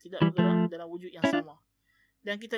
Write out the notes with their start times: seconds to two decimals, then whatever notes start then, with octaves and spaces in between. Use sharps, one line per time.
0.22 E3 G3
0.38 F3 A3
1.24 C#4 E4
1.33 D4 F4